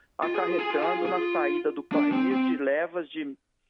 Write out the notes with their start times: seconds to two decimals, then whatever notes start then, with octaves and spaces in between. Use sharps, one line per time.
0.23 F4
0.35 G#4
0.47 F4
0.59 G#4
0.70 F4
0.82 G#4
0.94 F4
1.06 G#4
1.17 F4
1.92 D4
2.12 C4
2.32 C4